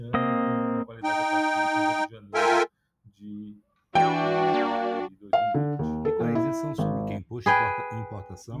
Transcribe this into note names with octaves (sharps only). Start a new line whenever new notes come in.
A#3 C4 D#5
D#4 G5
F4 A4 A#4 E5 G5 G#5
E3 D4 F#4 D5 G5
A#3
F5
D3
D#2
A4
A#2
E4
G#1
G#4 B4 G5